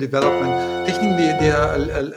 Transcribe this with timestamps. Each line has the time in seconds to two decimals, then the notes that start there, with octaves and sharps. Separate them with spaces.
0.22 F2 F#5
1.39 G#1 C#2 A#4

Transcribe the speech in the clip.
Development, Techniken, die, die äh, äh,